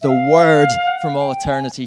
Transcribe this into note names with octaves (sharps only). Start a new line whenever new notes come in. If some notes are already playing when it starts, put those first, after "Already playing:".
E5
F5
F#5
F5
G5
G#5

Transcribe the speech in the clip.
the Word from all eternity.